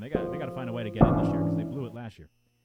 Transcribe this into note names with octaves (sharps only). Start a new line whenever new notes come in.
F3
G#2 E3 C#4 D4